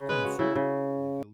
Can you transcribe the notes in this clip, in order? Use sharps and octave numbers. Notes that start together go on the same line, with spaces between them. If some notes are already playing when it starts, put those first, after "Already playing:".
Already playing: C#3
G#3 B4
F#4
C#3 E4
C#3